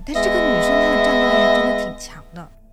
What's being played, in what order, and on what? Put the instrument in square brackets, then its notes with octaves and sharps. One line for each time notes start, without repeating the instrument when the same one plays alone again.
[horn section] G#3 B3 D#5 E5